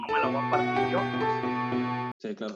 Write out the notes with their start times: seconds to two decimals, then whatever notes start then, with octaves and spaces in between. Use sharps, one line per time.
0.09 A4
0.23 B2
0.53 B2 F#4
0.76 G4
0.83 B2
0.98 G4
1.13 B2
1.20 A4
1.43 B2
1.72 B2